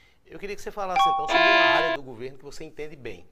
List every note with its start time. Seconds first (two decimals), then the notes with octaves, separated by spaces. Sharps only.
0.96 G5 C#6
1.29 E4 F4